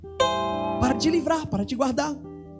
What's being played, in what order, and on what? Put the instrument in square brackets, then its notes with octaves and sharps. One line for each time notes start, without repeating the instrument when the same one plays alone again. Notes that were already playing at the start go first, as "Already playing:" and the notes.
[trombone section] A2 G3 [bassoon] E4 [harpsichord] C5 [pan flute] G#5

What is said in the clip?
para te livrar, para te guardar.